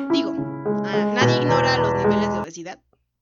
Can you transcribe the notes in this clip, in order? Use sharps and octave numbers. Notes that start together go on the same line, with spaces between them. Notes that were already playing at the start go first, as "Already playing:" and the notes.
Already playing: C#4
E4
C#3
G#3
G#3
B2
E2
E2
G#3